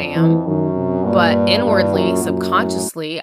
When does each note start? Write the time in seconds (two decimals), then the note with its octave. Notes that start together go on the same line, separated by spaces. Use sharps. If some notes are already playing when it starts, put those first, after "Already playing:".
Already playing: F2
0.15 E3
0.46 F#2 D#3
0.76 C3
1.05 G2 A#2
1.64 G2 A#2
1.94 F#2 A#2
2.24 F#2
2.53 A2